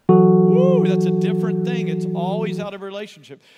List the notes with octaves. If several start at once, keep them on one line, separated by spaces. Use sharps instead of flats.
E3 F#3 F#4 A4